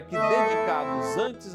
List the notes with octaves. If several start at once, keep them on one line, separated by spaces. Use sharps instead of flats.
A3 E5
D#5
A4 E5
E4
C4
A3
A4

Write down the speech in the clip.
que dedicados antes